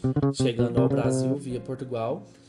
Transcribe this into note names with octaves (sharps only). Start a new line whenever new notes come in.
C3
D3
C#3
C3
B2
C3
C#3
C3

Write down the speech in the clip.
chegando ao Brasil via Portugal